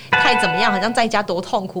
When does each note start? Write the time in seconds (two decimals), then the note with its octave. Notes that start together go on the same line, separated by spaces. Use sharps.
0.13 B4 F#5 A5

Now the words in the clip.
太怎么样，好像在家多痛苦。